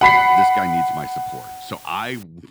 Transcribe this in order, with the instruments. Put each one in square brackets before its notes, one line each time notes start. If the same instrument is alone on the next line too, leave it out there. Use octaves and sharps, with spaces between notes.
[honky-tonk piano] F#5 B5 B6 C7